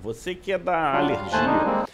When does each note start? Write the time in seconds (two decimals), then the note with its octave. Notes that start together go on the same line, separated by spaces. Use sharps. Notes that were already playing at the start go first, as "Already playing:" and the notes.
0.93 F#3 G3 D4 F4
1.10 G3 F5
1.33 D#2 A3 C5 G#5 A5 F#6
1.46 G3 D4 D#4
1.65 G3 G#3 A#3 C4